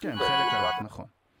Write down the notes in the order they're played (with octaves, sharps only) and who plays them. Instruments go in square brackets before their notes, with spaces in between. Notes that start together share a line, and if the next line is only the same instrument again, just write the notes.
[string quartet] F#5 G#5 B5 C#6 F#6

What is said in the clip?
כן, חלק הלך, נכון.